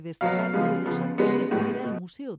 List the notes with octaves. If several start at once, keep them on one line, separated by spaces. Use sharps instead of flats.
B2 F#3 B3 F5
C#3 F3 G#3 B3
C#3 F3 B3
C#3 G#3 B3
A2 G#3 B3
B2